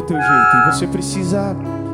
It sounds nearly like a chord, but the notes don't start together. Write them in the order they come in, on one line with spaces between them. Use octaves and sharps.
F#5 G#5 F6 E6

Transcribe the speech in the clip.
teu jeito e você precisa